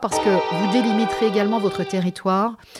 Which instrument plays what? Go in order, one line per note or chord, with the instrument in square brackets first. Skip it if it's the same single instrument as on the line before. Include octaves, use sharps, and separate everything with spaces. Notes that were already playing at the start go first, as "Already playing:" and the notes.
[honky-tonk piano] D#4 A4 A#5 [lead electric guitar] G4 [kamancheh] B4 G5